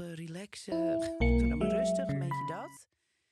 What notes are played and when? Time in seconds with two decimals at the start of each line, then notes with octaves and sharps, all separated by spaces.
0.72 E4
1.20 B1 A#3 C#7
1.60 F#3 G#3 E5
2.09 C#3
2.31 B5